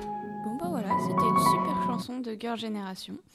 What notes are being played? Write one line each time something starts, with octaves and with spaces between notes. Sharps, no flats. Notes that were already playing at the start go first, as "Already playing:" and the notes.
Already playing: G#3 G#5
G#3
F#3
B5
F#3
C#6
C#6
F#3 B5
F#3